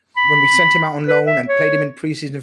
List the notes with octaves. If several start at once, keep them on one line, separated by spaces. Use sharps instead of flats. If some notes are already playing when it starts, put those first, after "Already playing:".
B5
B4
E5
C#5